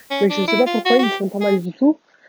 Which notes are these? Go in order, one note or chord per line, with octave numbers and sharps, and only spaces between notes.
C#4
D4
E4
F4
F#4
F#4
G4
G#4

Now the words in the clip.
mais je ne sais pas pourquoi ils me font pas mal du tout.